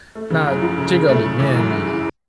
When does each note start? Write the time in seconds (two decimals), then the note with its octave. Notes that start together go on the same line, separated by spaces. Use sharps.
0.15 A3
0.30 C#3
0.47 F#2
0.62 F3
0.78 C#3
0.93 C#3
1.09 A3
1.24 C#3
1.40 E3
1.56 F#2
1.71 F#2
1.86 C#3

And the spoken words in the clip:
那这个里面你